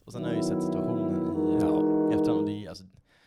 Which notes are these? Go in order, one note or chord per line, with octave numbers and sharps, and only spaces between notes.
D#3 F#3 B3 E4
E3 G#3 D#4 F#4 A#4